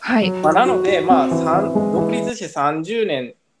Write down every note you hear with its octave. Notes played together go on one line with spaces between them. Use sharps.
F#3
F#4
F#4
F#4
C4
E3
E3
G#3
E3